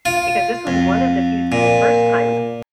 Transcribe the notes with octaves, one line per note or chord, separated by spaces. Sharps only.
F4
F2
A#2